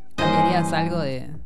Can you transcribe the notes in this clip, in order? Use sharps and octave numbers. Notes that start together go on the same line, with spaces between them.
G2 E3 G3 A#3 C#4 C5 D#5 G#5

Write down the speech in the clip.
¿Cambiarías algo de,